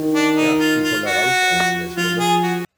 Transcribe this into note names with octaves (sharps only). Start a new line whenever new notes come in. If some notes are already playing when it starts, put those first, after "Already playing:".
Already playing: D#3
D4
D#4
F4
F4
F#4
F3
F3 F4
G#4
F#4